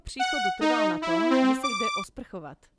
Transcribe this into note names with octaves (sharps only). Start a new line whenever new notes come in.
F#5
D#4
E4
C4
D6